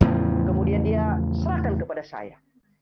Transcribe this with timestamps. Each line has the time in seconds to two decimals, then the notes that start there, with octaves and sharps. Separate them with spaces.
0.01 E2 A2 C#3 F3